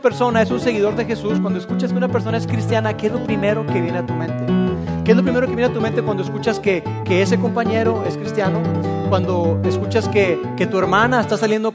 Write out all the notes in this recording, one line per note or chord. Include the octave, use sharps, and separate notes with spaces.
C#3
F#2
D2 F#4
E4
D2 D4
D2 E4
D2
F#3 D4
A3
F#3 B3
F#3
A2
E3
A2
A3
D2
D2
B3
D2 C#4
D3
B2 E4
B2
B2
B2
F#3 F#4
E2
E2
F#3
E2 E4
E2 F#4
D3 F#4
G4
D3
F#4
C#3
A3
A4
D2 G4
A3
A2 A4
A2 A4
F#3
A3
G2 G4
E4
A3 F#4
G4
D3
A3
E3 G4
A4
G2 G4
A4
E3 G4
G2
G2
G2
G3 F#4
G2
A4
B2 G4
A3 F#4
B2
A3
D2 G4
D3 G4
D3 A4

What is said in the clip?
persona es un seguidor de Jesús, cuando escuchas que una persona es cristiana, ¿qué es lo primero que viene a tu mente? ¿Qué es lo primero que viene a tu mente cuando escuchas que, ese compañero es cristiano? Cuando escuchas que, tu hermana está saliendo